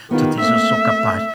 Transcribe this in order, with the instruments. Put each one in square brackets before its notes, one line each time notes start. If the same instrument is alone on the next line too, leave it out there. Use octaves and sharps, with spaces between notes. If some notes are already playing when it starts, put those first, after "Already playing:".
[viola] D#3 [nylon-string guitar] B3 F4 G4
[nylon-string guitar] A3 A#3 C4 [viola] E5